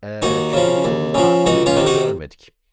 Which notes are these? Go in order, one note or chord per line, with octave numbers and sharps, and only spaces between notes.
D#2 D#4 F#4
C#3 F3
D#2
C#3 F3
C#2 D#4 F#4
C#4 F4
C3 D#3
D#4 F#4